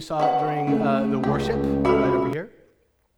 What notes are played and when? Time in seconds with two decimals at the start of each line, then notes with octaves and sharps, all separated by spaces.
0.20 C#4 B4 F#5
0.67 C#3 A3
1.24 C#2 G4
1.85 C#3 F#4 A4 E5 B5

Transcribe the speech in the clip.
saw it during uh, the worship right over here.